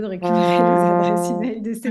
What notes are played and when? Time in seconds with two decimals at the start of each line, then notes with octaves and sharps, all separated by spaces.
0.24 F3